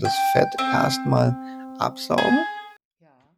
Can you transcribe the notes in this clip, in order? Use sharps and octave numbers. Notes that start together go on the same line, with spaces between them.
G5
C4
G#4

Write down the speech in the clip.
das Fett erstmal absaugen, ja.